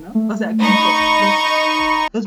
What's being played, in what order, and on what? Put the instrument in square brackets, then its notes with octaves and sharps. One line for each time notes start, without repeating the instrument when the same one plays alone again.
[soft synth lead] A3
[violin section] D#4 C#6 [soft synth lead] B5